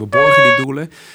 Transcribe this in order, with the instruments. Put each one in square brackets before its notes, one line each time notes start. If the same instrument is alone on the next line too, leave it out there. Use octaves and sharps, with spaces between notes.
[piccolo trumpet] C#5